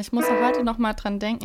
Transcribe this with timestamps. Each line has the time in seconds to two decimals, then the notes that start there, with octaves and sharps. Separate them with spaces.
0.19 D#4 B4